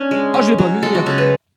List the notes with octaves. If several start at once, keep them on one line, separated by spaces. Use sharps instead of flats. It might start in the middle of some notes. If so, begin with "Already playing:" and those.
Already playing: C#4 D4
G#3
C#4
F#3
G#3 A4
F#4
C#3 A4
B4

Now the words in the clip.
Ah, je l'ai pas vu venir.